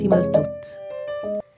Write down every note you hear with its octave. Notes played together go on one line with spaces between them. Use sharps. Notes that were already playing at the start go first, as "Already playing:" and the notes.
Already playing: F2 C3 E3 G#3
C#5
D5
G#3 D#5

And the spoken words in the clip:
הימלטות.